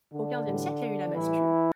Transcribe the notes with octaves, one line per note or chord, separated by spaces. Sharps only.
D3 D4
A2 E3 G3
A2 E3 G3 E4